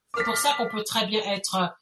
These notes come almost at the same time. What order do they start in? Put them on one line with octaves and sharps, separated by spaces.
D6 F6 B6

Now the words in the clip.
C'est pour ça qu'on peut très bien être.